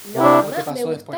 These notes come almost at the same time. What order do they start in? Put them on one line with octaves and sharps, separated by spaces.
C3 E4 D4